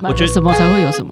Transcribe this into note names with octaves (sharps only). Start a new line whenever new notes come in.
A#1 B4 C#6
G#4 F5 G#5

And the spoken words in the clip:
买我觉得什么才会有什么？